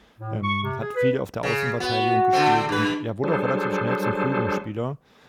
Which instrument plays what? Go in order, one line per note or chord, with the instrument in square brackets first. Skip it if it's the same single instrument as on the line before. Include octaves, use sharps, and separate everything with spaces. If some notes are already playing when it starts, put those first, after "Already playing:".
[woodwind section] A2
C#6
C3
G#4
B4
[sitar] C#3
[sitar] B3 [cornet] F#4
[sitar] D3 A3 C4
G2 B4
[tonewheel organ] F#3 G3 D4 G#4 A4 C5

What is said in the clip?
Ähm, hat viel auf der Außenverteidigung gespielt und ja, wurde auch relativ schnell zum Führungsspieler